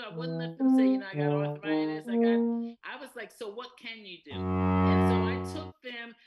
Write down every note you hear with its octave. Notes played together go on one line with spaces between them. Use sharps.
E3
C4
D3
D#3
A#3
F#2 F#3